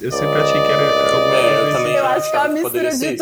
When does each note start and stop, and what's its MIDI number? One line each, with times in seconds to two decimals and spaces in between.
0.13 1.78 37
0.13 1.98 74
0.13 2.72 75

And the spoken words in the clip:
Eu sempre achei que era alguma É, coisa eu também Eu acho que é uma mistura de isso.